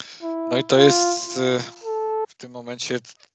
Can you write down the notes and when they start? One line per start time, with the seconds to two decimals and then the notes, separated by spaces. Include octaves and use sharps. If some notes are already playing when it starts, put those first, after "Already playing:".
0.22 E4
0.77 F4
1.84 A4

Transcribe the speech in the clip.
No i to jest y, w tym momencie